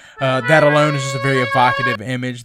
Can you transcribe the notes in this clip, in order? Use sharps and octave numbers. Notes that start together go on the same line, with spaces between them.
A4
B4
C#5